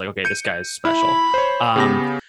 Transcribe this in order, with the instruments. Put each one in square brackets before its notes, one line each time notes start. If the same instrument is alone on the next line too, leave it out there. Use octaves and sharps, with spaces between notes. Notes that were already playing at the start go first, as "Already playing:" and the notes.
[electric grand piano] G6 C#7 D#7
[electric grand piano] E4 [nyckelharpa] B5
[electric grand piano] C5 C#5
[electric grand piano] C#3 G4 A#6 [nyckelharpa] B3